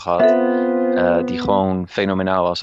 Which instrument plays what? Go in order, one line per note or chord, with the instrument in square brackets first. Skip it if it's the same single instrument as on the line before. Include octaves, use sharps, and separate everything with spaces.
[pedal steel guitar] B3 [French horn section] C4 F4 C5 [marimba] A4 E5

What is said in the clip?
gehad. Uh, die gewoon fenomenaal was.